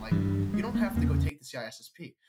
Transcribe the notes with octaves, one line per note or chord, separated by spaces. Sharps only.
G2 E3
G#3
A#3
E2 C#3 A#3